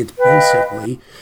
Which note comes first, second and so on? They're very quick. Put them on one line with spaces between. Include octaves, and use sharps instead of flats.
B4 G5 D#5 F5